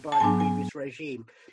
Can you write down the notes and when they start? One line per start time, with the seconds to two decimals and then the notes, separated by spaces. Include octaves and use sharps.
0.12 A5
0.20 G#2 F#3 B3 D4 G#5
0.40 G#5